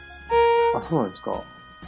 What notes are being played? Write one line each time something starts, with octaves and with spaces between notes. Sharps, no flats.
A#4